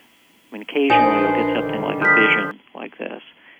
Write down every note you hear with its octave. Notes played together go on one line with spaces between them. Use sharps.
A#1 D4 D#4 B4 C5 D5 G#5
D3 D#3 G3
F3 G6 B6